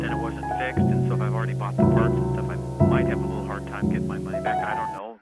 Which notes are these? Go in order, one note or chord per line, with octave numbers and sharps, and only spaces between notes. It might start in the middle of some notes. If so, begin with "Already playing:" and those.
Already playing: C#2 C#3 E3
G#5
G#5
F#5
C2 C3 F#3
C#2 C3 D#3 F#3 E5
C#2 C#3 F#3 E5
D#2 C#3 F#3
E5
F#5
G#5
A5